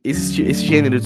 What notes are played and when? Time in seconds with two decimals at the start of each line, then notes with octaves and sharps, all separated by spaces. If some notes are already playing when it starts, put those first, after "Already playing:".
0.11 E2 D3 F#3 C#4
0.40 F#3 A3 D4
0.68 A2 G#3 D4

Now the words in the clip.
esse, esse gênero de